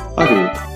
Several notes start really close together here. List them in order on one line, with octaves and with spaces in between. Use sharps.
G4 D#5 D4 E5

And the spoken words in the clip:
ある